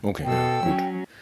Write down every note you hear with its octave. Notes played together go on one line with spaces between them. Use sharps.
B2 A4 G5 E6
F#3 C#4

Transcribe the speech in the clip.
Okay, ja. gut.